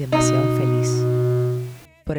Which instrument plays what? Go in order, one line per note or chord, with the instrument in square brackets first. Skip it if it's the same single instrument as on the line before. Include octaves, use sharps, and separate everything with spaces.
[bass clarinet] B2 [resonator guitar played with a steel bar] D#4